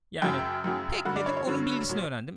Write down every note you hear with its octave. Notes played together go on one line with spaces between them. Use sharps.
F#2 C#3 F#3 G5
F#2 C#3 F#3
G2 D3 F#3 F#5
D5
C#5
C#5
G2 D3 F#3
A#2 F#3